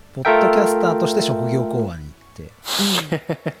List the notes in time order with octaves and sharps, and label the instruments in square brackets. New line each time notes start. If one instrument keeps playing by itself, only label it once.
[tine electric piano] A3 F4 A4 A#4 E5 G5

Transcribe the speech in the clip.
ポッドキャスターとして職業講話に行って。